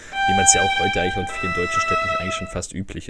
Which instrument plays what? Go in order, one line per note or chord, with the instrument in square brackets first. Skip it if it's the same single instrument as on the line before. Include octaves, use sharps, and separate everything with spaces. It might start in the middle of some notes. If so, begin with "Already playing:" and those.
[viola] G5
E5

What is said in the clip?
Wie man es ja auch heute eigentlich in vielen deutschen Städten eigentlich schon fast üblich